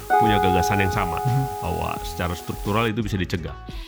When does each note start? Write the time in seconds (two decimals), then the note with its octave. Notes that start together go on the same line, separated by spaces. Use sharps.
0.10 G#4 F#5